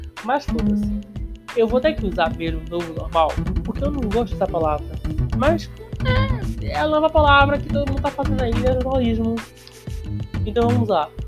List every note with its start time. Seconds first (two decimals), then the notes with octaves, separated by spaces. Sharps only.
0.48 A3
0.59 G#3
1.70 A3
1.84 A3
1.98 A3
2.12 B3
2.26 B3
3.37 E3
3.47 F#3
3.56 E3
3.65 F#3
3.75 E3
3.85 F#3
3.94 E3
4.02 F#3
4.13 E3
4.21 F#3
4.32 E3
4.48 D#3
5.04 D#3
5.18 B2
5.32 A2
5.46 G#2
6.00 B2
6.08 A2
6.16 G#2
6.30 B2
6.43 A2
6.58 G#2
6.67 F#2
6.72 E2
7.17 E2
7.27 F#2
7.41 G#2
7.55 B2
7.69 A2
7.87 F#2
7.97 E2
8.25 G#2
8.39 F#2
8.52 G#2
8.66 F#2
8.81 E2
8.95 F#2
10.06 G#2
10.34 F#2
10.61 G#2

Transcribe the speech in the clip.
Mas foda-se. Eu vou ter que usar mesmo no novo normal, porque eu não gosto dessa palavra. Mas é, é a nova palavra que todo mundo tá fazendo aí, é jornalismo. Então vamos lá.